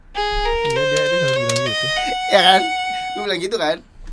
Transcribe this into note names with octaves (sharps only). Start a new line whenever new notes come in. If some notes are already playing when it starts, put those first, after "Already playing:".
G#4
A#4
C5
C#5
D#5
F#5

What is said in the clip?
Iya dia dia sempat bilang gitu. ya kan gue bilang gitu kan